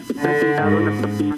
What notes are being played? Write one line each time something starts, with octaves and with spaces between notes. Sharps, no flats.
D3
G#2